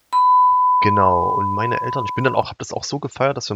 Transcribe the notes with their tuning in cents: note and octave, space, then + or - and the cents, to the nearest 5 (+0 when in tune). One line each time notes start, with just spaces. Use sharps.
B5 +20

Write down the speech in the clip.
Genau, und meine Eltern, ich bin dann auch, habe das auch so gefeiert, dass wir